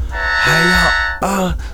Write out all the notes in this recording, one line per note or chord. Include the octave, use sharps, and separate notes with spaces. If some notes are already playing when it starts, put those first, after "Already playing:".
C#5 E5 F#5 A5 A#5